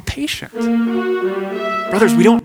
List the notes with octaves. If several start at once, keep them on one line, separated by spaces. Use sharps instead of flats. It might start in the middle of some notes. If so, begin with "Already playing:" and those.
A#3
F#4
G3
E5
A#3